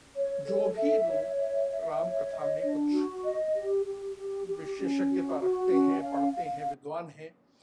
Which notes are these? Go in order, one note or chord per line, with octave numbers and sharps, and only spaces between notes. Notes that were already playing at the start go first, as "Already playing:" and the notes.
C#5
A4
E5
C#5
E5
E5
C#5
D#5
D4
F#4
D#5
G4
G4
G4
G4
C#4
F#4
F#4
C#4
F5
F5